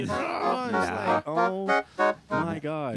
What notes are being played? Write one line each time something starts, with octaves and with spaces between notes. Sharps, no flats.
G#3 C#4 F#4 C#5
F#3 A#3 F4 G#4
C#4 F#4 A#4
F#3 A#3 D#4
A#3 F4 A#4
C#4 G#4 D#5 F#5
G#3 D#4 F#4 C#5
G#3 D#4 A#4